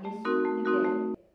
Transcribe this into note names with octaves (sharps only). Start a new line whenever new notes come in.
A3
C4 D#4 F#4 A#4
A3
C4 D#4 F#4 A#4
A3